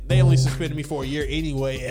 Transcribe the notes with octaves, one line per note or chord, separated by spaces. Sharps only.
C3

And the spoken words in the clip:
they only suspended me for a year anyway.